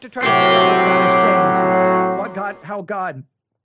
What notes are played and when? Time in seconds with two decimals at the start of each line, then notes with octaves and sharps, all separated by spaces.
0.23 A2 F#3 C4 F#4 G4